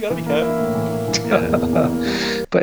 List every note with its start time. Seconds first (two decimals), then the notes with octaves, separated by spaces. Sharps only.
0.10 E3
0.26 A#3
0.43 E4
0.59 A2
0.75 E3
0.91 A#3
1.08 E3
1.24 A#3
1.41 E2
1.57 E2
1.73 E3
1.89 A#3
2.05 G3
2.22 A#3